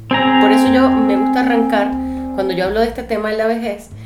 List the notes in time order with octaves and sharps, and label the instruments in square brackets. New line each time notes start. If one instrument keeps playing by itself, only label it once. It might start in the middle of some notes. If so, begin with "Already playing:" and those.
[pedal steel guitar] C4 G#4 A#5